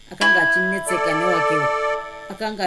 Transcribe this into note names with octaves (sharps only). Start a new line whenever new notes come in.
E4
A4 D5